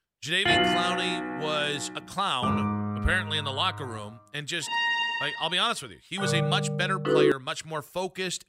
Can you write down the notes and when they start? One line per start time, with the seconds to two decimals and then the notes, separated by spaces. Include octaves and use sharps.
0.45 B1 F4 F#7
2.42 G#2 D6
4.66 A#5
6.18 A#2 D3 G3
7.05 C#4 D#4 E4 F#4 A4 B4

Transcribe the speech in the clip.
Jadeveon Clowney was a clown apparently in the locker room and just like I'll be honest with you, he was a much better player, much more focused